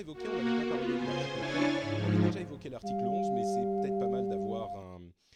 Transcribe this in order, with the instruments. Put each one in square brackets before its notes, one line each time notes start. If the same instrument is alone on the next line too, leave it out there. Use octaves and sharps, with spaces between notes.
[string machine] A#3 F#4
B3 F4
C#3 C5 G#5 C6
D4 E4 C#5 G#5 C#6 A6
G#2 F3
[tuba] G3 [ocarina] F5